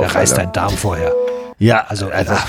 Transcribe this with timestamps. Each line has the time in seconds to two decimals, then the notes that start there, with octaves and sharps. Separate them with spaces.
0.21 A3
0.91 B3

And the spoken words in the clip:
Da reißt Alter. dein Darm vorher. Ja, Also, also